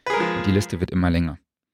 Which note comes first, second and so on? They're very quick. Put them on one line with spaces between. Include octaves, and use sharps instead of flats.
B4 G#4 A#4 G#3 F3